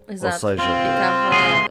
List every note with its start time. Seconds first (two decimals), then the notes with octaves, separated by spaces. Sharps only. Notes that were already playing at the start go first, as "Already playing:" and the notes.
0.58 C4 F4
1.32 C3 G#3 G#4 C6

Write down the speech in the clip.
Exato. Ou seja, ficava.